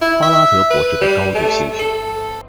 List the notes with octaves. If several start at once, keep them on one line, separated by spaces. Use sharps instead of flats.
E4
E5
B4
G3
A3
A4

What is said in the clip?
巴拉德博士的高度兴趣。